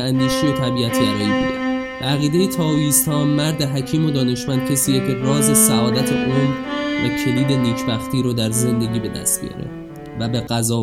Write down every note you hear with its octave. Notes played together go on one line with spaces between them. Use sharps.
C4
C4
C4
C4
C4
C4
B3
C4
G3
A3
B3
C4
D4
C4
A3
F#3
E3
D3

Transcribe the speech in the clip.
اندیشی و طبیعت گرایی بوده. و عقیده تاویست ها مرد حکیم و دانشمند کسیه که راز سعادت عمر و کلید نیکبختی رو در زندگی به دست بیاره و به قضا